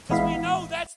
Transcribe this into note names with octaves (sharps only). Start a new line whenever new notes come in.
A1 G#3 B3 E4 F5 B6